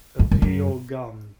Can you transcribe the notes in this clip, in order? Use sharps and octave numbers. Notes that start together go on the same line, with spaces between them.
F2
F#2
F#2